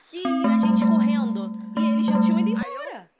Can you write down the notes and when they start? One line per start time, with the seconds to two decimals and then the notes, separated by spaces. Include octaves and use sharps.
0.25 C4
0.44 A3
0.63 G3
0.82 A3
1.77 A3
2.08 G3
2.15 A3